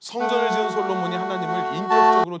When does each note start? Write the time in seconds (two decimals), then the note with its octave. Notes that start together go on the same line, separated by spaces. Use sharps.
0.19 A3 F#5
0.62 F#4
1.05 A3
1.48 F#4
1.90 A3 A5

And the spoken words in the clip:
성전을 지은 솔로몬이 하나님을 인격적으로